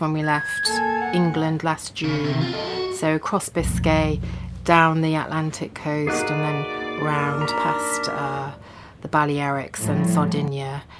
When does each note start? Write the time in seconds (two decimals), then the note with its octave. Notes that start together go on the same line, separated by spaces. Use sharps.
0.22 G#6
0.66 A#3 A4 G#5
1.01 F#5
2.04 C#3
2.24 C3
2.41 F4
2.53 A4 D#5
2.67 F#4
3.59 B1 F2 A2
6.07 A#3 D#4 F#4 G#4 B4 D5 F#6
7.12 D4 A#4
7.41 A#5 B5
9.80 A2 F3 G3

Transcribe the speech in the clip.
when we left England last June, so across Biscay, down the Atlantic coast, and then round past. Uh, the Balearics and Sardinia,